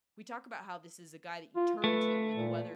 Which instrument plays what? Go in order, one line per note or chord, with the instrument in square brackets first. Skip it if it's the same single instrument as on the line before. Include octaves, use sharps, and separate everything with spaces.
[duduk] F4
[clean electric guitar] A3 [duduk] B4
[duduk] A#2